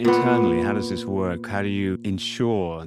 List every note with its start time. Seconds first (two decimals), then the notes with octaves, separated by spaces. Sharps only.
0.05 A#2 B3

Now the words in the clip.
internally? How does this work? How do you ensure